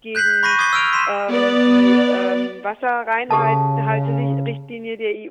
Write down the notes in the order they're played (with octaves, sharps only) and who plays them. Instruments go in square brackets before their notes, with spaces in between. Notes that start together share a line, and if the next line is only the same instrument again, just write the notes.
[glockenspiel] F#6 G6 B6 C7 F#7
B5 C#6 A#6 C7 D#7
D6 D#6 G#6 B6 C7 G7
E6 F6 D7 F7
C6 B6 D#7 E7
[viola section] B3 D5
[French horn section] C#3 [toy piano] G4 A4 A5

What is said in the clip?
gegen ähm, die ähm, Wasserreinhalterichtlinie der